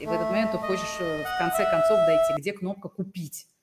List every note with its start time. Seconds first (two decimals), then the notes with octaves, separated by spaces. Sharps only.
0.06 A3
0.63 D#5
1.25 F#5
1.54 E5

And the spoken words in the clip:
И в этот момент ты хочешь э, в конце концов дойти, где кнопка «Купить»,